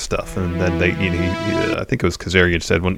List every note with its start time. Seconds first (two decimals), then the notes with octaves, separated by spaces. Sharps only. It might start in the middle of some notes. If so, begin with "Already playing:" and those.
0.18 E3
0.82 E4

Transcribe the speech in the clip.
stuff. And then they, you know, he, he, uh, I think it was Kazarian said, when